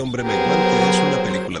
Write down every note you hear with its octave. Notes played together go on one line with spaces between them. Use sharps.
F#3 B3 G4 G#4 A#4 C5